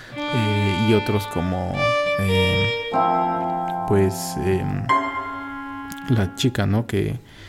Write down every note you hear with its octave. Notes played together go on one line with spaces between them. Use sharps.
D4
D5
A#4
F3 C4 E4
C#4 C6